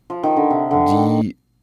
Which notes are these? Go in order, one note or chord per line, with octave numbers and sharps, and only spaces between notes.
F3
D#3
D3
C3
D3
D#3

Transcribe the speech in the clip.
die